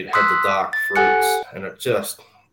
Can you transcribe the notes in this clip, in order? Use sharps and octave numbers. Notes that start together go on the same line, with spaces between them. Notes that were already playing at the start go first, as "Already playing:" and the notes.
C6 D#6 E6 F#6 B6
A6
G4 A4 F#5 G#5 F#6 C#7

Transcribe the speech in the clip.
It had the dark fruits, and it just